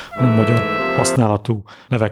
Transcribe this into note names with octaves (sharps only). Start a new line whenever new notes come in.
G#2 E3 A3 E5
C3 F3 A#3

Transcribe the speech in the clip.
hanem magyar használatú nevek.